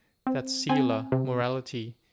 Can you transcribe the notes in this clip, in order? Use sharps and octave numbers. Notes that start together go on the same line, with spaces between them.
C4
C4 G#5
C3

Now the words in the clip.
that sila, morality,